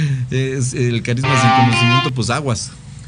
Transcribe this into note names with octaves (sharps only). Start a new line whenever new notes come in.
C3 G4
F4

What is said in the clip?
es- el carisma sin conocimiento, pues aguas.